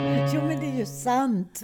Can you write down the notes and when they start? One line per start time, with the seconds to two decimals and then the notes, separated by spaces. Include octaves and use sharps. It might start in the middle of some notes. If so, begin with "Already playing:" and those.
Already playing: C#3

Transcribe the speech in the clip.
jo men det är ju sant.